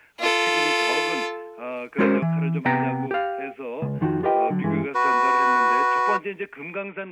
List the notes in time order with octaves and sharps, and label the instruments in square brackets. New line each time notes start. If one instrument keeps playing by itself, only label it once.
[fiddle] F4 A4
[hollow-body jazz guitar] G#3 C#4 F#4 A#4 C5
E3
C3 B3 G5 A#5
G4 F5
[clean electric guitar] C#2
F2 D#3 F3 F#4
F4 G4 A#4 B4 D#5 G5
D3 F#3
G2 E3 G#3
[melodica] F#4 B4